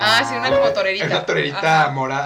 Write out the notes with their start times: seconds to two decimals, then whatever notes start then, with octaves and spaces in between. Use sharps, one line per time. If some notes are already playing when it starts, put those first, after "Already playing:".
Already playing: A#2 A#3
0.51 C#5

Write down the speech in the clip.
Ah, sí, una como de- torerita. Una torerita Ajá, mora.